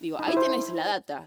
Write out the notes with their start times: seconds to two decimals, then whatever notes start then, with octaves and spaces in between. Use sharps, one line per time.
0.19 D#4
0.28 E4
0.37 C5